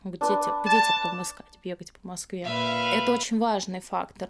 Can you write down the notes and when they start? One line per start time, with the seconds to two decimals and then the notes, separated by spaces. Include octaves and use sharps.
0.21 D4 B4
0.65 A5
2.44 A#2 B4 E5 F5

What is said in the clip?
Он говорит, где, тебя- где тебя потом искать, бегать по Москве? Это очень важный фактор.